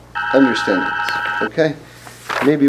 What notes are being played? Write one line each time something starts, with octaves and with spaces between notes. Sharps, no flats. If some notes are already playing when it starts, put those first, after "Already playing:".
G#5 A#5 E6 F#6 G6